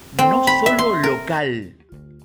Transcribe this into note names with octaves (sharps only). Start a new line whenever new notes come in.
C4
B5
E5
C6
A#4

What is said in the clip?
no solo local.